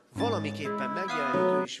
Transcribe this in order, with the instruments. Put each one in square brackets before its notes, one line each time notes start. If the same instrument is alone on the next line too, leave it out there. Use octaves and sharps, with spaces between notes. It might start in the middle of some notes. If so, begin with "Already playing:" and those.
[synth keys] G#2 C#4 A6
[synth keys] G#3 [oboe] E4
[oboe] B3 [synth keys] E5 F5 D#6
[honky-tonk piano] F#3 [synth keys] A3